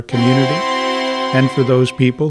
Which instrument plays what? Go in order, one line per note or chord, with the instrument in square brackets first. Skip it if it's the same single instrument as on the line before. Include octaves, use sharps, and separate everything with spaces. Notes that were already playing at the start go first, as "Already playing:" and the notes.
[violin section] C4 E4 F#4 C5 C6